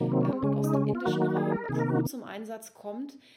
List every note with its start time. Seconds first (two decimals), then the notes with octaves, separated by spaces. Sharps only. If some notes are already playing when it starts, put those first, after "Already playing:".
Already playing: C3 D#3 F#3 A#3
0.12 C4
0.21 C#4
0.33 C4
0.43 C#3 G#3 C#4
0.64 D#4
0.74 C#4
0.95 F4
1.05 D#3 F#3 A#3 F#4
1.22 F#4
1.37 G#4
1.52 A#4
1.68 C3 D#3 A#3 G#4
1.79 A#4
1.89 F#4